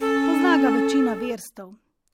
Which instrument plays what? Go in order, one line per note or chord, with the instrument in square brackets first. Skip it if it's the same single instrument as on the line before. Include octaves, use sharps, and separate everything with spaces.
[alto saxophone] C#4 [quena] A4